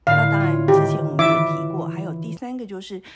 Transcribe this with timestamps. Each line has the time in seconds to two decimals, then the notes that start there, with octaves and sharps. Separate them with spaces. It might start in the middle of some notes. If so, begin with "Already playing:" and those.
0.07 A2 D3 F5
0.40 F4 C#5
0.68 D#3 G4
1.19 E3 E4 E5 D6